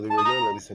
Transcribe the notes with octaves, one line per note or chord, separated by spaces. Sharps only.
A5
D#6
A#5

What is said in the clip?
digo yo, lo dice